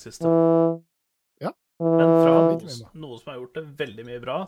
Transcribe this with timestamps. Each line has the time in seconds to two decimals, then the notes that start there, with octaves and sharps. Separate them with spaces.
0.22 E3
1.82 E3